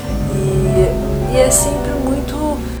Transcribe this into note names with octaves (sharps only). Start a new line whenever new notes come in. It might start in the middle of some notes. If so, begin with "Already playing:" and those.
Already playing: D3 D5
C#2
C#3
C#2
F#3 E5
C#2
C#3
B2 G5
D5
G3 E5
B2 A#5
B3 F#5
B2
G3
A#3
B2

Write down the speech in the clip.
E, e, é sempre muito